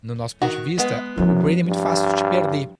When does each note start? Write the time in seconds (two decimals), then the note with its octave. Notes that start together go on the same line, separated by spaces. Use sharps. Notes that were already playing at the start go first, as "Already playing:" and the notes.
0.42 D#3 F#4
0.78 G#3 B3
1.18 F#2 F3 E4
1.67 G2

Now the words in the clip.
No nosso ponto de vista, o branding é muito fácil de te perder.